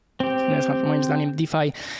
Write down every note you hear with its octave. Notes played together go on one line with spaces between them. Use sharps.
C4 G4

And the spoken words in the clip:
Więc moim zdaniem DeFi